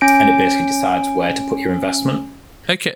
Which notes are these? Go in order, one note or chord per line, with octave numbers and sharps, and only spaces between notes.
C#4 D7